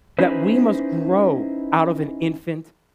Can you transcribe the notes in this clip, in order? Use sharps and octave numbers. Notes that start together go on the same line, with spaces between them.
C#4 D#4 E4 B4 C5